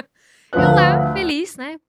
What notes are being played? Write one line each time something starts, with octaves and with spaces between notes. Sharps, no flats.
D2 F3 F4 B4 F#6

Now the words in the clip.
Eu lá, feliz, né?